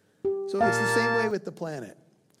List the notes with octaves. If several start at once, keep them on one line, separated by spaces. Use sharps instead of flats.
G4
A#2 A#3 F5 A5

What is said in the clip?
So it's the same way with the planet.